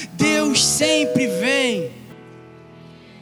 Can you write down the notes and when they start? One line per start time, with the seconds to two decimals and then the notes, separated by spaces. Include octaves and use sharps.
0.20 A3 G#4
0.55 D2
0.81 B4 D#5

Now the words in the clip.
Deus sempre vem.